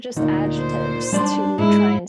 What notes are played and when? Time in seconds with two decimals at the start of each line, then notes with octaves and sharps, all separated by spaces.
0.17 D2 A#2 D#4
0.56 C5
1.12 G3 D4 D5 C6
1.58 G#2 G#3 E4